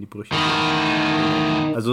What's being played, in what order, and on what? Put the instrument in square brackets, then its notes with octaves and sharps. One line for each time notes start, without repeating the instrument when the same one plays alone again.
[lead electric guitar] E2 A2 [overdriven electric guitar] D#3